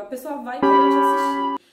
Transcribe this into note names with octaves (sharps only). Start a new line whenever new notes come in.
C#4 G4 B5